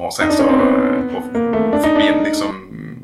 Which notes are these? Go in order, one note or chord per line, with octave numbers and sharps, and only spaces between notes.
D#4
D4
C#4
C4
B3
A#3
A3
D4
D#4
D4